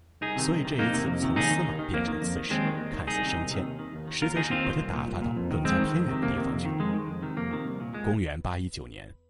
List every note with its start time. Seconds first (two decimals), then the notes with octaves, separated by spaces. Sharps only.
0.21 C2 D#4 G#4
0.36 C3 D#3
0.50 C2
0.65 C3 D#3
0.78 F2 A#3 D#4
0.93 C3 D#3
1.08 F2
1.22 C3 D#3
1.36 D#2 D#4 G#4
1.50 D#3
1.65 D#2
1.79 D#3
1.93 F2 A#3
2.08 D#3
2.22 F2
2.36 D#3
2.50 D#2 G#3 C4
2.65 D#3
2.79 D#2
2.93 D#3
3.07 C2 D#4 G#4
3.22 C3 D#3
3.36 C2
3.51 C3 D#3
3.66 D#2
3.79 D#3
3.93 D#2
4.07 D#3
4.22 D#2 F4 A#4
4.36 D#3 D#4 G#4
4.50 D#2 C4 F4
4.65 D#3
4.80 C2
4.94 A#2
5.08 C2
5.22 A#2
5.36 F2
5.51 D#3
5.65 F2 G#3 C4
5.79 D#3
5.94 F2
6.08 C3 D#3
6.22 F2 A#3
6.36 C3 D#3
6.51 F2
6.65 D#3
6.79 F2 G#3
6.94 D#3
7.08 F2
7.22 C3 D#3
7.37 F2 A#3
7.51 C3 D#3
7.65 C2
7.80 A#2
7.94 G#3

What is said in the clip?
所以这一次从司马变成刺史，看似升迁，实则是把他打发到更加偏远的地方去了。公元八一九年，